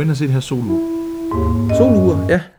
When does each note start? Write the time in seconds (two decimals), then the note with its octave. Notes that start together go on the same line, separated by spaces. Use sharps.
0.68 E4
1.31 D#2 G#2
1.69 F#2 D#5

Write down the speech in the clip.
inde og se det her solur. Soluger, ja.